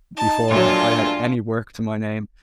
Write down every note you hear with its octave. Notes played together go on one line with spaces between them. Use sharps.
D#4 A5
A#2 F#3 G3 A3 D4 F4 A5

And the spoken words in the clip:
before I had any work to my name.